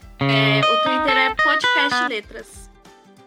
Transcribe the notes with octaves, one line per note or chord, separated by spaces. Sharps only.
C#3
D#5
D#4
A4
D#5
B4
B3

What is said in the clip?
É, o Twitter é Podcast Letras.